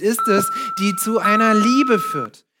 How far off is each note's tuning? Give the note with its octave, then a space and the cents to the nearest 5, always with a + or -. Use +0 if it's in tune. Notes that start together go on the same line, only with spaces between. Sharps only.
E6 +25
E6 -30